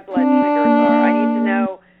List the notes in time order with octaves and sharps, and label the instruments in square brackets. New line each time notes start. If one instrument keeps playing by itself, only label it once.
[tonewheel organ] C4 [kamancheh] D4
[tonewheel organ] A#3
A#3